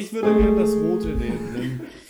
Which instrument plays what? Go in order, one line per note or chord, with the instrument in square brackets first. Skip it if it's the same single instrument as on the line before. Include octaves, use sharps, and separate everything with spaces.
[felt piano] G#3 A3 G#4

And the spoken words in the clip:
ich würde gern das Rote nehmen.